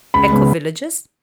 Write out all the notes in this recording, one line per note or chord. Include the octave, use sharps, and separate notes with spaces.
C#2 B5
C#3 G#3 B3